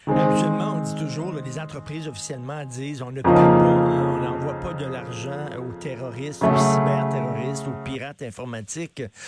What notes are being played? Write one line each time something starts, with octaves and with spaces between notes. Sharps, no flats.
D#3 G#3 C4
F2 C#3 F3 A#3 D#4
C#3 F#3 A3